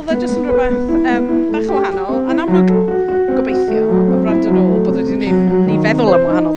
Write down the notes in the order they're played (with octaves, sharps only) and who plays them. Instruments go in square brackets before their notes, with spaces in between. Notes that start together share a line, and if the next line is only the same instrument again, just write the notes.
[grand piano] B3
B3
B4
B3
E4
B3
E4
A3
G4
G4
C4
E4
F#3
A4
F#4
F#4
C4
F#4
A3
F#3
C4
E4
F#3
A3
C3
C3
F#3
F#3
D#3
C3
C5
D#4